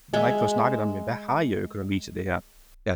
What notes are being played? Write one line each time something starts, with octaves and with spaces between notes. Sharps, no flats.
G#3 E5